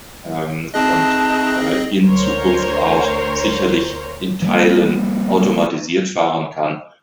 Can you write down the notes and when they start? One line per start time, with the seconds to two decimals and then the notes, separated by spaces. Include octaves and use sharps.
0.74 A3 C4 D#4 G#4 B4 D#5 A5
2.05 D2 A#4 C5 C#5
4.42 F3 G3 A#3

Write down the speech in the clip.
ähm, und äh, in Zukunft auch sicherlich in Teilen automatisiert fahren kann.